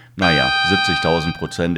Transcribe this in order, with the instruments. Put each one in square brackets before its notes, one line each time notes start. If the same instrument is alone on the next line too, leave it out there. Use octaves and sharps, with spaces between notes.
[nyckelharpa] G5 D#6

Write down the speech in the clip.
naja, 70.000 Prozent